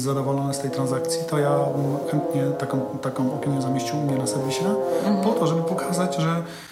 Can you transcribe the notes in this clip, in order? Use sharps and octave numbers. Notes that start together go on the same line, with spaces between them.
A#2
C#3
C#3
E3
E3
C#3
E3
G#2
A#2
C3
C#3
E3
F3
E3
C#3
G#2
G#2
A#2
C3
A#2
G#2
G#2
C3
F3
E3
C#3
C#3
E3
E3
C3
C#3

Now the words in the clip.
zadowolony z tej transakcji, to ja chętnie taką, taką opinię zamieścił u mnie na serwisie, mhm. po to, żeby pokazać, że